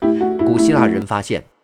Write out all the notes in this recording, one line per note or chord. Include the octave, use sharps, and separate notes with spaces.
A2 E4 G4
A3 F#4
A2 E4
A2 E4
A3 E4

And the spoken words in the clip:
古希腊人发现，